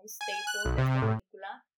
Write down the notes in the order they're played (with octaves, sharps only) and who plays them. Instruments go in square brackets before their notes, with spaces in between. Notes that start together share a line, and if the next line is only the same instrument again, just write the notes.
[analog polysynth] G#5
F#6
B1
C3
A2